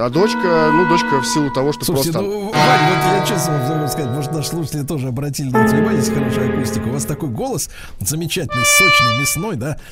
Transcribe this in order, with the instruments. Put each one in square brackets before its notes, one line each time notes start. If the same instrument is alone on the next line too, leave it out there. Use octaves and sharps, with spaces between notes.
[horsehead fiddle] A#3 B4
[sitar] B2 D3 E4
[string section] F#2 C3 G#3 [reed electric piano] A3 G#4 A4
[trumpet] D5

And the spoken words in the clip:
А дочка, ну, дочка в силу того, что Слушайте, просто... ну, Вань, вот я честно вам могу сказать, может, наши слушатели тоже обратили на это внимание, здесь хорошая акустика. У вас такой голос замечательный, сочный, мясной, да?